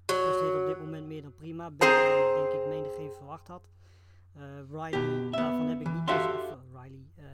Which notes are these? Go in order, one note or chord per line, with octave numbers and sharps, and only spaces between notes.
F#3
C4 G#4 C5 A#5
B2 G4
B3 E5
E3
F#4 G4 A4 E5 F5 C6